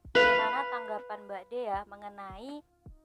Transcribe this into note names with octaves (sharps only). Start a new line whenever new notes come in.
B4 F5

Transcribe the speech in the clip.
Bagaimana tanggapan Mbak Dea mengenai